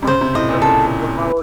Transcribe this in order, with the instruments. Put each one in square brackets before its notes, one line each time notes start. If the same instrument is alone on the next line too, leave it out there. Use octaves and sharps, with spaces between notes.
[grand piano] C3
[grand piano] C#3 [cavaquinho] C5
[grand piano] C3
[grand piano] A2 [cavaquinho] D#5
[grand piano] A#2
[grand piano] C#3 [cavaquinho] A4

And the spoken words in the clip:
más del 50% formado